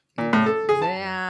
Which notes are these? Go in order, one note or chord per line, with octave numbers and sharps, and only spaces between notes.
A#2
A2
A4
G#4
A5